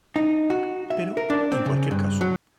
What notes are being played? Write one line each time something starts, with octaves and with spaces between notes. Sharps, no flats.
D#4
F#4
E5
A#4
D4
C4
C#3
G2
F#3